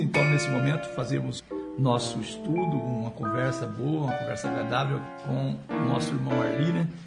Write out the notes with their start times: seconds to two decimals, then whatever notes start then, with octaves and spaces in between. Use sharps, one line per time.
0.14 F4 D5 C#7 D#7
1.51 D#4 G4 B4
1.91 A#2
2.26 A3
2.56 G#5 D7
3.23 E4 D#6 G6
4.08 D5 F#5
4.44 C#4 F4 F#5 G5
5.69 D#3 E3 A#3 D4
6.29 C#4 D4 E4 A4 D5